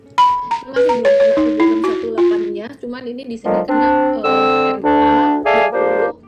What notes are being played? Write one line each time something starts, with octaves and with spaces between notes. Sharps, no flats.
B5
A#5
B4
A#5
C#5
C#5
D#4
E4
F#4
F4
D3 D#3 F3 F#3 G#3
C4 D4
D3 C4 E6
D2 D4
G#4 A4 D5 E5 F5 G#5
F3 A#3 D4 G4 C5